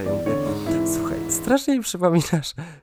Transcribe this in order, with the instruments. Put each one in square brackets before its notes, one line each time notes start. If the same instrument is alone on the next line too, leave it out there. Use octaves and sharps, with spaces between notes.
[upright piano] E2 D5
D3 C#5
G#2
E3 E4